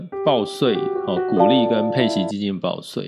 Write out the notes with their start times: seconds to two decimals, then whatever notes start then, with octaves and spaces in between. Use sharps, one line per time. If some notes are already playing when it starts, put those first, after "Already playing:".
0.12 G4
0.66 F#4
0.75 G4
0.95 F#4
1.16 F#4
1.37 F4 A4 D5 F5 A5
1.99 E4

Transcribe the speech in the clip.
报税，哦，鼓励跟配息基金报税。